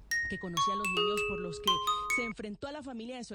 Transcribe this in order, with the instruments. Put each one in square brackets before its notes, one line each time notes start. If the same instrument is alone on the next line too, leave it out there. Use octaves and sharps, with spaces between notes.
[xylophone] A#6
C#6
E7
G#4
E7
C6
D#6
C#7